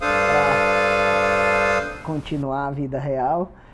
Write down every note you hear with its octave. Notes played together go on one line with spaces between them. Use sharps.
G2 D4 A4 C5 F5 D#6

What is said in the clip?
para continuar a vida real,